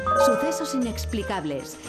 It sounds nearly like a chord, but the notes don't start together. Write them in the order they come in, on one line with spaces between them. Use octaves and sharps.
D#6 D#5 C#5 A5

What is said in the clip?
Sucesos inexplicables.